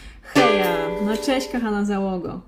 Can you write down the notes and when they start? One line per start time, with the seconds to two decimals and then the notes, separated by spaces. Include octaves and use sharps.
0.35 D4 G4 G#4 B4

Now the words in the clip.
Heja, no cześć kochana załogo.